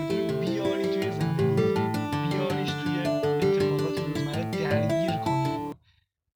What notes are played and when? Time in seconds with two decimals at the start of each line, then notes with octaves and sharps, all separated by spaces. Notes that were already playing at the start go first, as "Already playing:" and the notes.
Already playing: E4
0.10 A3 G4
0.28 C3 G4
0.47 C4 E4
0.65 E4 G4
0.84 G3
1.02 A2
1.21 E3
1.39 A2 G4
1.57 G3 A4
1.76 A2 A5
1.94 D4
2.12 D3
2.31 G3
2.50 D3
2.68 D4
2.86 D3
3.05 D4 E5
3.23 D3 A4
3.42 G3 G4
3.60 D3 G4
3.79 D4
3.97 D3
4.15 E4
4.33 A2
4.53 G3
4.71 A2 D5
4.89 E4 E5
5.08 A2 G5
5.26 E4 A5
5.45 D3